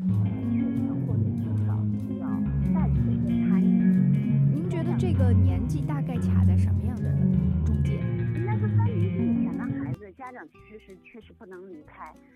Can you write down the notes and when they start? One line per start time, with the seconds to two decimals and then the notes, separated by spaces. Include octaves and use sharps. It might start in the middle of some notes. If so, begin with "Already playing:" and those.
Already playing: F#3
0.08 G#2
0.25 C4
0.43 A#3
0.59 C#4
0.76 C3
0.93 F3
1.10 G#2
1.26 A#3
1.43 G#2
1.61 G#2
1.77 G#2
1.93 C4
2.11 C4
2.28 G#3
2.45 C#2
2.62 F#3
2.79 C#2
2.95 A#2
3.13 F3
3.29 A#3
3.46 F#3
3.63 A#3
3.80 F#3
3.97 C#3
4.13 G#3
4.30 C#3
4.47 F3
4.64 C3
4.81 A#3
4.98 F#2
5.14 F#2
5.31 C4
5.48 C2
5.65 D#3
5.82 D#3
5.99 F3
6.15 F#2
6.32 G#3
6.49 C3
6.66 F2
6.83 G#3
7.00 C#3
7.17 F#3
7.33 D#2
7.50 D#2
7.67 C#3
7.85 F3
8.01 A#2
8.18 A#2
8.34 A#2
8.52 G#2
8.68 G#2
8.86 F3
9.02 F3
9.19 A#3
9.35 C#4
9.52 C#4
9.69 C3